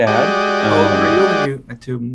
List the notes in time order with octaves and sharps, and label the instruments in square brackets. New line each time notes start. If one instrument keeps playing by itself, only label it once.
[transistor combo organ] G#3 F#4 G4 D5 D#5